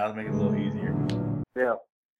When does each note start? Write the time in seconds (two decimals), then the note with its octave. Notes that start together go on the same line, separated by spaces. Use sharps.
0.20 G#1 C#3 E3 G#3 A3
0.77 A1 E2 A#2 D3 E3 F#3